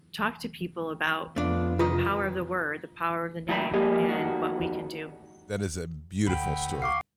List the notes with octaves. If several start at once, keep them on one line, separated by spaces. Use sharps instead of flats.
F2 A3 B3 D4 F4
C3 D#3 F4 B4 D#5
C#2 A2 F#3 E5 G5 B5
F3 G3 G#3 A#3 G4 D#5
F2 D#3 F#4
D2 D3 F#5 G5 B5
F5 C#6 D6 C7